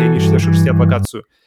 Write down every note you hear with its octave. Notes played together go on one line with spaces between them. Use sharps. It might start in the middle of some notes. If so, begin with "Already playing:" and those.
Already playing: E3 F#4 A4
G2
E3
G2